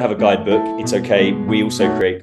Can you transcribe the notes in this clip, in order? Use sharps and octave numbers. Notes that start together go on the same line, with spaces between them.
A3
E4 A4
B2
G#3 B3
B2
A3 D#4 F#4 C#5